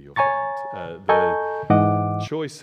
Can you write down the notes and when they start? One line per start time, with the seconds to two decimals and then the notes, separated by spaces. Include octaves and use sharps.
0.16 C#5 G#5 A#5 C#6 A6
1.09 A4 D#5 G#5 A#5 C#6 G6
1.70 G#2 E3 D#5 F#5 D6